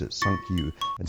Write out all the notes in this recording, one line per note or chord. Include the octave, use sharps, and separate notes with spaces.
F4 C#6 A6 C#7
F#7
C#6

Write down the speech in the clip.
that sunk you and